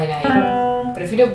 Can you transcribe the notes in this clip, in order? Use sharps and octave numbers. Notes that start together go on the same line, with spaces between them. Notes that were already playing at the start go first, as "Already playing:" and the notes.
C#4
C4
G3
B3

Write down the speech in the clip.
de nadie. Prefiero